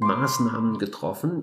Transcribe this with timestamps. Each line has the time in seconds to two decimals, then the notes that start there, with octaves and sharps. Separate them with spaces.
0.02 C6
0.05 D6
0.08 B5